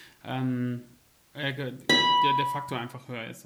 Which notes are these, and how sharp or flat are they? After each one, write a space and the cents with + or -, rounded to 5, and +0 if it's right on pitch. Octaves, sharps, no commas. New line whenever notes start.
B5 -10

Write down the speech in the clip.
Ähm, äh, der, der Faktor einfach höher ist.